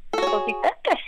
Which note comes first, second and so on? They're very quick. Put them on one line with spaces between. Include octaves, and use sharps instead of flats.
A4 F#4 C#5 G#4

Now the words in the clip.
consistente